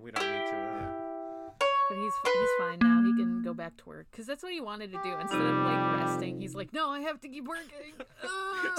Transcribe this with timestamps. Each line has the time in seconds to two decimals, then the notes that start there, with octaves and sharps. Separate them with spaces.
0.16 E4 G4
1.61 C#5
2.25 B4 C6
2.81 A#3
4.94 G4
5.31 F2 C3 G3 D#4